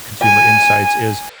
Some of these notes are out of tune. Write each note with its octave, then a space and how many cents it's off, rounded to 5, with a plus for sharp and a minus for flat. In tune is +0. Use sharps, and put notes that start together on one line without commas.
G#5 -10